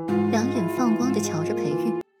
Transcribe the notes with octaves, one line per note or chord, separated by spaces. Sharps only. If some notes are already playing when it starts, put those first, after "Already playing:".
Already playing: E3
G#2 F4
G#3
E4
E3
G#2
G#3
A#3
E3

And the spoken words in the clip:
两眼放光的瞧着裴玉，